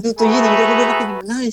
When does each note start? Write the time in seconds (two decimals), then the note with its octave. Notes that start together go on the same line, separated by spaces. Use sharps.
0.20 A3 F#4 G#4 A4 B4 A#5